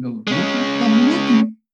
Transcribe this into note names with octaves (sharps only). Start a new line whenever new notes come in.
G#3 C#4